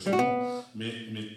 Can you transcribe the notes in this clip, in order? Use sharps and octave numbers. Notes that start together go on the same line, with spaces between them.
G3
F#4
B3